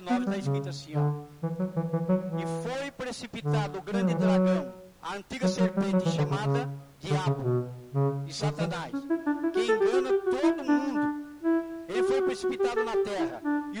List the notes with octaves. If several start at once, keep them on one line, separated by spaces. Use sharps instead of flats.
B3
G3
C#3
D3
E3
F#3
E3
E3
F#3
E3
D3
G3
F#3
E3
F#3
F#3
F#3
G3
F#3
E3
D3
C#3
C#3
D3
C#3
B2
C#3
D3
E3
C#4
E4
D4
E4
F#4
A4
G4
F#4
G4
F#4
E4
D4
D4
E4
F#4
G4
F#4
F#4
G4
A4
G4
E4
D4